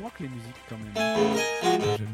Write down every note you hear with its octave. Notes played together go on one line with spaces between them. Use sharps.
A3 G#5
E2 A2 C#3
A#4 D#5 G#5
F3 G#3 F4 F#4
G#2 D3